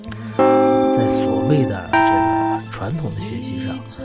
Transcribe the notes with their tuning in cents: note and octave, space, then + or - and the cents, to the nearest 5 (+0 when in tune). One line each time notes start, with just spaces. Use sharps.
C4 +20 D#4 +0 G4 -45
E4 -5 G5 +0 A#5 +0